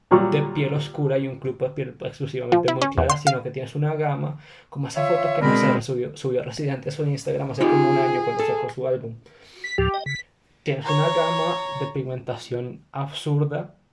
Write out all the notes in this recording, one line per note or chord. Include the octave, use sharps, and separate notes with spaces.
A#2 F#3 G3 C#6
F3
E4
C#4
E2
C6
F5
F4 C#5 E5
B2 G#3 C4 D4 A#4 B5
D#4 F4 G4 G#4
A4
B6
D2 A2 F3 G4
D#5
C#3 B6
C#5 A#5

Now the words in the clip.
de piel oscura y un grupo de piel exclusivamente muy clara, sino que tienes una gama, como esa foto que no sé, subió, subió Residente a Instagram hace como un año cuando sacó su álbum. Tienes una gama de pigmentación absurda